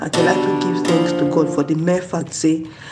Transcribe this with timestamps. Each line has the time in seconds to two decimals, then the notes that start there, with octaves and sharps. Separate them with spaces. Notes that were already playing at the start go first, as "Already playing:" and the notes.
0.13 B2 D3 G3 D4
0.85 A#2 F3